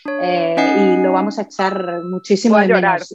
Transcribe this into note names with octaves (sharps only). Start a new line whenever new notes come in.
D4 C#5
C#4 D#4 D#5 F#5 G#5 C7
E6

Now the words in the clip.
Eh, y lo vamos a echar muchísimo de menos.